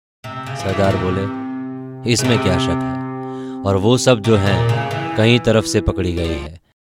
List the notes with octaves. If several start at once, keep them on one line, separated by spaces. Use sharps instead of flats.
C3
C#3
F3
E3
A#2
C3
C#3
C3
C3
A#2
C#3
E3
G3
F3